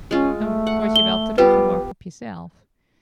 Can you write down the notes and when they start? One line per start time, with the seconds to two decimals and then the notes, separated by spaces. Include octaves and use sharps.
0.11 G#3 C#4 F4
0.35 A3
0.67 F#5
0.96 G7
1.38 G3 B3 F4 G4 B4